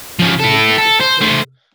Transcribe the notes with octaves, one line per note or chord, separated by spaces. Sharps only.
F3 C#4
E4 A4
A4
C5
A3 C5